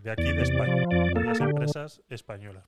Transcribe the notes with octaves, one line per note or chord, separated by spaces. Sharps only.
E2 D5
C3
F3
F2 D5
A#3 A4
D3 G4